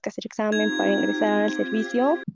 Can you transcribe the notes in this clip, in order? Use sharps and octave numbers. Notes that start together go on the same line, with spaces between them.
C4 D#4 F4 G4 G#6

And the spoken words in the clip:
que hacer examen para ingresar al servicio,